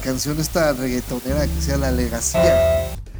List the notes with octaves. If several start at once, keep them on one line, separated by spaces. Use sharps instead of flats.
C#2 E3
D1 E2 F3 G3 E5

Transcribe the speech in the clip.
canción esta reggaetonera que sea la legacía, güey.